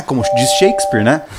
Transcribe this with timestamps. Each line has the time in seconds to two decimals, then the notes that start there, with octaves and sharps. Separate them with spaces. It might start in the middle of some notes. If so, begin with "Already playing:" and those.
0.20 D5 G5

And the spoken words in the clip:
Como diz Shakespeare, né?